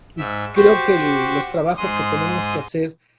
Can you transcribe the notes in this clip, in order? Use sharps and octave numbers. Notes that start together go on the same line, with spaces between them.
G#2 E5
F#4 G4 C5 C#6 D6
G#2 G#3 C6 D#6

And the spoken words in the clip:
Y creo que los trabajos que tenemos que hacer